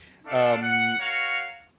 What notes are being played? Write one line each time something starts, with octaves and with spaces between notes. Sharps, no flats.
A3 D4 A4 D5 F5
F#5
F#4 A#4 C#5 F5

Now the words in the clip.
Um,